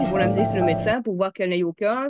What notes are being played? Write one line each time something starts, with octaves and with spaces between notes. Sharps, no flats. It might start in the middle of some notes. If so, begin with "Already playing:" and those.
Already playing: D3 F3 E5 G5
D5 F5
A2
E5 G5
F3
E5 G5